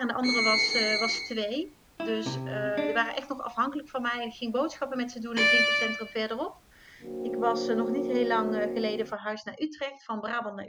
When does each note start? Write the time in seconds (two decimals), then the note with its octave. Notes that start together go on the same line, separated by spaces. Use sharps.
0.25 C7 C#7
2.00 E4
2.26 C3
2.77 D4
5.37 D5
7.02 D3 F#3 A#3 C4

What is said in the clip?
En de andere was, was twee. Dus die waren echt nog afhankelijk van mij. Ik ging boodschappen met ze doen in het winkelcentrum verderop. Ik was uh, nog niet heel lang uh, geleden verhuisd naar Utrecht, van Brabant naar